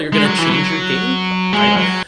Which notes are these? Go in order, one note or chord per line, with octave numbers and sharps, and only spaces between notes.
G#3
F#3
E3
F#3
G#3
F#3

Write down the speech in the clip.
You're going to change your game plan, right? Right.